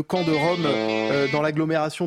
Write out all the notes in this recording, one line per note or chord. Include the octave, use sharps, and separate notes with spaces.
D4
C4
A3
A2 F3
G3
A3